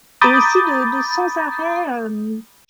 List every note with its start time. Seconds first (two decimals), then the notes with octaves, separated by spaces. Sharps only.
0.21 A#5 B5 D6 D#6 G6 A6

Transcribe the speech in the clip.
aussi de, de sans arrêt euh,